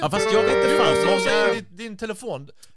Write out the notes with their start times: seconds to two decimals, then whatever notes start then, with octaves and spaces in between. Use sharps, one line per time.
0.17 G3 A4
0.25 A3
0.34 G3
0.50 A#4
0.84 A#4
1.06 A#4
1.29 A#4
1.43 G3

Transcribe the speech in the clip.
Ja, fast jag vet inte Du fan, måste låsa många- in din, din telefon.